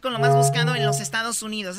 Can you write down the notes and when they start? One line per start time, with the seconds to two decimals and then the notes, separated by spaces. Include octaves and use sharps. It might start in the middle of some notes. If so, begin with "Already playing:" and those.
0.14 C#3
0.53 D#3
0.74 C#3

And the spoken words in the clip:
con lo más buscado en los Estados Unidos.